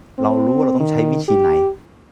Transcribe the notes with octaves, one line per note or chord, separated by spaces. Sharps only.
C4
D#3
G4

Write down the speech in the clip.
เรารู้ว่าเราต้องใช้วิธีไหน